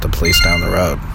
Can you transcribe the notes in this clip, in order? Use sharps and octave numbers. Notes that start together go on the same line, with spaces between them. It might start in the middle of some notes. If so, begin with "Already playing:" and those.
C7
F6
C7